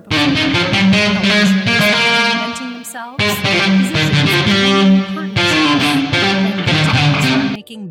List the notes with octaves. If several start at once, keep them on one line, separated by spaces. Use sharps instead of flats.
D#3
D3
D#3
F3
G3
G#3
G3
G#3
A#3
G#3
A#3
G#3
G3
F3
G3
D#3
D3
G3
F3
G#3
G3
F3
D#3
D3
C3
D3
F3
G3
F3
D#3
C3
D3
C3